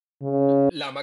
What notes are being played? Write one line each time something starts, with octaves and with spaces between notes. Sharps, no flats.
C#3